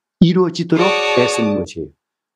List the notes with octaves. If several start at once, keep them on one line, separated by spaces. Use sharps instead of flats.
F#4 G#4 C#5 D5 A5 D6 D#6